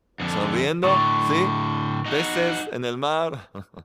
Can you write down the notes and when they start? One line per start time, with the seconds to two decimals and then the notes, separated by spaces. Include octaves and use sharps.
0.20 F2 D3
0.84 A2 D3 C#6
2.06 D#4 F#4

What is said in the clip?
Sonriendo, ¿sí? Peces en el mar,